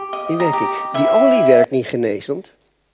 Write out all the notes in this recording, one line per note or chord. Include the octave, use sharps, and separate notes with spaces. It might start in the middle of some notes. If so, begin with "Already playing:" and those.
Already playing: G4
D#5
A#5
G4
E4 E5
E4